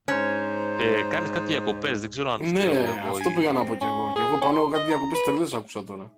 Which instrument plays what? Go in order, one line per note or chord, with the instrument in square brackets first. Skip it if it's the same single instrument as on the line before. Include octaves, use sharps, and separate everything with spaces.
[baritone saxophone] G#2 [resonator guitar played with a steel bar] C#4 [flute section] C5 A#5
[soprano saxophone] A#5
F5
G#5
B3
C4
C#4
G#4
C#4
C6
D#5
A#5
B4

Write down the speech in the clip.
Ε, κάνεις κάτι διακοπές, δεν ξέρω αν Ναι, φταίω εγώ αυτό ή- πήγα να πω κι εγώ. Και εγώ πάνω κάτι διακοπές τρελές άκουσα τώρα.